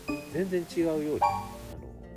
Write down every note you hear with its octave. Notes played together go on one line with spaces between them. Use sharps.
C#3 D4 D5 D#7
D5 G5 G#5 A#5 C#6 D7